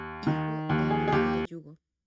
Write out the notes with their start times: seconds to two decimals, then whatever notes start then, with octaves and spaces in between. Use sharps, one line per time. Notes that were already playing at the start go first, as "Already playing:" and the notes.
Already playing: D#2
0.27 D#3
0.69 D#2
0.90 G#4
1.08 G#4
1.12 D#2 G4